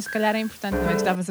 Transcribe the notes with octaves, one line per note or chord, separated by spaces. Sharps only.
G6 G#6
C2 D3 A3 B3 D4 G#4 C5 G6
G3 A4 B4 E5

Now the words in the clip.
se calhar, é importante, não é? Tu estavas